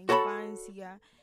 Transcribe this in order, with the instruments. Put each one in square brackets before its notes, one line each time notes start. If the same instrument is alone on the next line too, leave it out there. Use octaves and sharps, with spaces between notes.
[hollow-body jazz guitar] F#4 A4 C#5 A5 B5